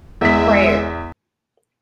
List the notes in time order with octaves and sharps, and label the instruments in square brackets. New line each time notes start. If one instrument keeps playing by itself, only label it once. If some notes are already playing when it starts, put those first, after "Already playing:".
[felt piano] E2 B6 [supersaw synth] G#3 E5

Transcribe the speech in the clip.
Prayer.